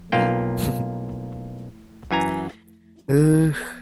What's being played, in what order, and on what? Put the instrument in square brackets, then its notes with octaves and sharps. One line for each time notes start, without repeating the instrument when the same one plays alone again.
[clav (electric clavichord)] B1 A#3 F4 G5
F#2 E3 G#5 A#5